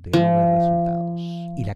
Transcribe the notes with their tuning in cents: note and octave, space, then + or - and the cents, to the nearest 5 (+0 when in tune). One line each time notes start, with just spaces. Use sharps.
F3 -35